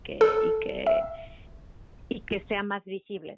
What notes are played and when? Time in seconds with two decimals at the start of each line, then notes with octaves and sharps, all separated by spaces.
0.21 A4
0.87 E5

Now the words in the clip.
que, y que y que sea más visible.